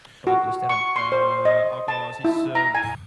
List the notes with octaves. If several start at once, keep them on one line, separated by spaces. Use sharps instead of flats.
F#4
C#6
C6
C5
D#5
A5
E4
A#5
G#5